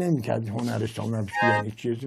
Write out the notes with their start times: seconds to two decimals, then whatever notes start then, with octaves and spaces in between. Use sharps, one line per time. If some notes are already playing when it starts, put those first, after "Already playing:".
1.32 A#5
1.36 G#5
1.39 C5
1.42 D#5